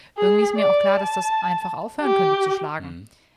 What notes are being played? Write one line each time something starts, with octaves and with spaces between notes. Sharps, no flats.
G#4
D5
A5
G4